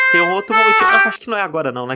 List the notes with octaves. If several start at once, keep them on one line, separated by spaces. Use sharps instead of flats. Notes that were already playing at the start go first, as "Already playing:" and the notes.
Already playing: C5
A4
F#4
G4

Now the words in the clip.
Tem um outro momento, eu acho que não é agora não, né?